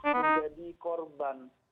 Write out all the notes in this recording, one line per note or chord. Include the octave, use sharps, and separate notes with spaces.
D4
B3
D#4